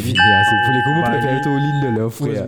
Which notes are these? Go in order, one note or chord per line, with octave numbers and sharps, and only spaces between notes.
G#5 G6 A6 E7 F#7